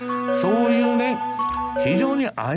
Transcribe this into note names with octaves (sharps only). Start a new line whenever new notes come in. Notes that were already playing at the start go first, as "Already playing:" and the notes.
Already playing: B3
C#6
C#5
A5
C#5
A5
A5
A5
B3 C#6
A5
C#5
E4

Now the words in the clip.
そういうね、非常に危